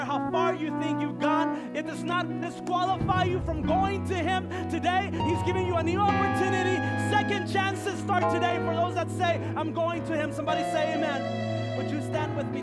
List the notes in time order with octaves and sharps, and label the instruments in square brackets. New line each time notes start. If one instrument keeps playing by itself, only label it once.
[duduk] C#4
F#4
D4
D4
[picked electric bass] C#2 A2 D#3
G#2 E3
C3
C#2
D1 F#3 D4
[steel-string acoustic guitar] A2 A#5
[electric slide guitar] C4 [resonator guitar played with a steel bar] G4 [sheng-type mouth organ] G#5
[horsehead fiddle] A#4 [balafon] E5 G#5 C6
[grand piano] C#2 [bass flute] C#5
[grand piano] F3 F7 [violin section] E5 [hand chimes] F5
[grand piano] E1 G#4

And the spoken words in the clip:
how far you think you've gone. It does not disqualify you from going to Him today. He's giving you a new opportunity. Second chances start today for those that say, I'm going to Him. Somebody say, Amen. Would you stand with me